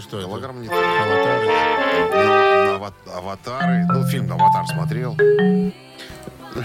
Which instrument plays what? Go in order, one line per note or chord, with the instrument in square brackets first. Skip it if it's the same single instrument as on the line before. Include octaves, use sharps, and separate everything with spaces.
[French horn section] F3 [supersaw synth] A4 A6
[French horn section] F#3 C#4
D#2 D#3 A#3
G#3 C4 C#4
[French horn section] G4 [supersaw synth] D#5 D#6
[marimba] F3
C3
A5
D#3
G#4
F#3